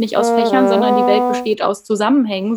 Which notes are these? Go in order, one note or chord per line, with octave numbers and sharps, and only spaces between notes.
A#3
G3
B3